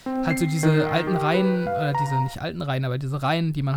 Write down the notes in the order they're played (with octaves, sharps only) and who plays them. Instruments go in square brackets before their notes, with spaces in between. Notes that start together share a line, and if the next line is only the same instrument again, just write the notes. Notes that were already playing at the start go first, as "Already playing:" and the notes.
[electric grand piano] C4
C7
D#3
G4
B4
F5
A#5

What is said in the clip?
halt so diese alten Reihen, oder diese nicht alten Reihen, aber diese Reihen, die man